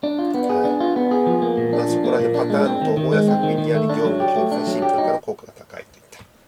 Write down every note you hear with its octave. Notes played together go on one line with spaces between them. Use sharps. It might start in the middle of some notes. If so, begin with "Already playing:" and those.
D4
F4
B3
G#4
D4
F4
B3
G#4
F3
A#3
A#2
D4
F3
A#3
A#2
D4
G#3
C4
D#3
D#3
G#3
C4
D#3
D#3
A3
D4
F#3
G4
A3
D4
F#3
G4
D#4